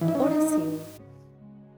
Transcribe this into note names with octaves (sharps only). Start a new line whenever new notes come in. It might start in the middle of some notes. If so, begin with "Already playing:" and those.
E3
E4
C#4
D#4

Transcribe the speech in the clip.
Oración.